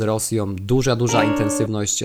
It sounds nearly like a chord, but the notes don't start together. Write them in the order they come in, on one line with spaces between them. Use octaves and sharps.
A#4 D4 C#5